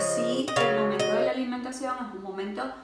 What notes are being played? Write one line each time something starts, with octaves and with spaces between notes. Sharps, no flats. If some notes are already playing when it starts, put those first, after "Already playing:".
Already playing: C#3 F3 D#5
D#5
C#3 F#3 F5
D#5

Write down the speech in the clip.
sí el momento de la alimentación es un momento